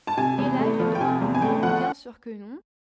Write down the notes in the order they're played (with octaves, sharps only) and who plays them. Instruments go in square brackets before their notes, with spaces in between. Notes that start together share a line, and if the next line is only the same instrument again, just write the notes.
[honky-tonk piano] A5
C3 G#5
E2
A3
F3
G5
C3 G#5
E2
G#5
A3 G5
F3 F#5